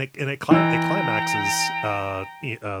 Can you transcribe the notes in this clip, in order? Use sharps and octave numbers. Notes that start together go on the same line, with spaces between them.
E3 D#5 G5 A#5 E6